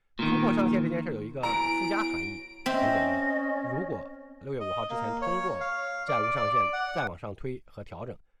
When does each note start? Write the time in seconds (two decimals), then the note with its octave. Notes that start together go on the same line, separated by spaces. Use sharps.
0.19 A#2 D#3
1.43 E3 F#3 B3 A#5 D7
2.66 C4 C#4 D#5 E5
4.60 D#5
4.90 A#3
5.22 C#5
5.61 F5
6.08 D5
6.23 D5
6.36 D5
6.57 D5
6.73 F#5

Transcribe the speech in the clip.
突破上限这件事儿有一个附加含义，很简单：如果六月五号之前通过了债务上限再往上推和调整，